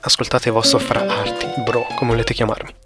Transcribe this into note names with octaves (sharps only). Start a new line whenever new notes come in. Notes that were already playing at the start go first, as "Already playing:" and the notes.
C#5
C#4
C4
G3
B4
F4
F#5
A5
G#5
A#4